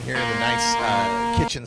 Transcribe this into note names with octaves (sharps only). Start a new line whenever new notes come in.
A#2 A#3
A#2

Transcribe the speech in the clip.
here, and the nice uh, kitchen